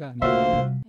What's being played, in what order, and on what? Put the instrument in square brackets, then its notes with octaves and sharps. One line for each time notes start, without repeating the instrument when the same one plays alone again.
[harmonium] D2 A#3 F5 [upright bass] C#3 [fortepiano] F4 F#4 E5 [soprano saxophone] C5
[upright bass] C3 G3